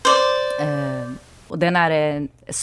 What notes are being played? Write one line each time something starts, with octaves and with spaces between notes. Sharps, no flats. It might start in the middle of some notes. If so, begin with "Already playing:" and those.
C5 D5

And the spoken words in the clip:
eh, och den är